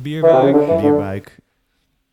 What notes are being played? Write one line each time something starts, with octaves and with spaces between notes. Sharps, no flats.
E3
C3
C#3
D3
E3
D3